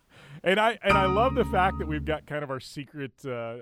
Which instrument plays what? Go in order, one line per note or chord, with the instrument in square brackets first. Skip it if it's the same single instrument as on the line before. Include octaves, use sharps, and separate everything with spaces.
[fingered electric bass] D2 C#3 [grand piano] A#5 D#6 D7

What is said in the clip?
And i and i love the fact that we've got kind of our secret uh